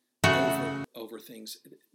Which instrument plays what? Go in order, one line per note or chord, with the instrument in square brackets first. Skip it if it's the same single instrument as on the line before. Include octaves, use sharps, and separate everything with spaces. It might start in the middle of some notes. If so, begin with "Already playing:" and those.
[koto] C#3 A3 F#4